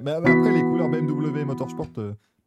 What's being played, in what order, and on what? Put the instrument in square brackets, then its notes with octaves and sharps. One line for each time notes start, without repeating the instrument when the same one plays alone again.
[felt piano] E3 B3 F#4 B6